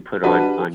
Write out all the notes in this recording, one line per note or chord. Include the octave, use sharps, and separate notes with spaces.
G3 D4 F#4 B4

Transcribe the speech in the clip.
put on on